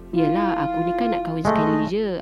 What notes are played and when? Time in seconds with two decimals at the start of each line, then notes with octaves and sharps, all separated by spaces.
0.13 E4 F4
1.45 G#3 A3 D#5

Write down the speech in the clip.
Yelah, aku ni kan nak kahwin sekali je.